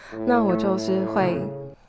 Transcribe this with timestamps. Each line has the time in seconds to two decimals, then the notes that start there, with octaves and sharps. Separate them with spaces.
0.13 A2
0.49 A3
1.21 C#3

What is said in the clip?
那我就是会，